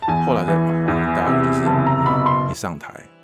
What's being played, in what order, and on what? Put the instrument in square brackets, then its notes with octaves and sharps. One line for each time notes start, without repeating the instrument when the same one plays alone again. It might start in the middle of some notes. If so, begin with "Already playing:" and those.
[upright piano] A5
E2 G#5
E3
E2
C3
F#1 A5
A#5
B2 B5
C6